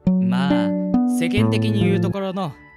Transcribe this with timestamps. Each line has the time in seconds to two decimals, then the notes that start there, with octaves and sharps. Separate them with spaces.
0.07 F#3
0.50 D4
0.94 B3
1.37 A2
1.81 F3